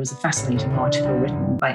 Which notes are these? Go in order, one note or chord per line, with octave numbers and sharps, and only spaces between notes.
B3
A1 A2 C#7
D#2 A2 C#3
B2 E3 D4
C#2 F#3 G3
G2 E3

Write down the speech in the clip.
was a fascinating article written by